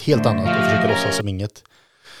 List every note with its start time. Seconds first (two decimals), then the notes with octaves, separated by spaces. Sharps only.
0.11 A2 D3 A3 C5
0.46 F3 G4 D#5 F5
0.89 C#4 A#4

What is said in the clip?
helt annat och försöka låtsas som inget.